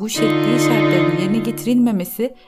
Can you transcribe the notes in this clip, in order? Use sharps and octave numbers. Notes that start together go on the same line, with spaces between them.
D3 D#4 F4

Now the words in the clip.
bu şekli şartların yerine getirilmemesi